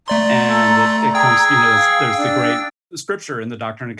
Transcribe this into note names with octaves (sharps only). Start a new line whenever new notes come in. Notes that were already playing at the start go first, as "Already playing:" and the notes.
A3 D5 A#5 C6
A4
G#4 G5 E6
F5
D4